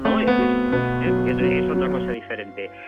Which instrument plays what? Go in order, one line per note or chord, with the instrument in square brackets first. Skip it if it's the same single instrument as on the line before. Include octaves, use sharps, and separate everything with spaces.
[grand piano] A3 [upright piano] C4
[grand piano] B3
[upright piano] F#4
[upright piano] B2 [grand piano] B3
[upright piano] F#3
F#3
F#3